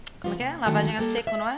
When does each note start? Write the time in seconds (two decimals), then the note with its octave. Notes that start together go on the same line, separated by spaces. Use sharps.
0.24 C#3 F3 B3 F4
0.40 C3 A#3
0.66 D3 D#3 F#3 A3 A4
0.98 G3 A#3 A4
1.27 E5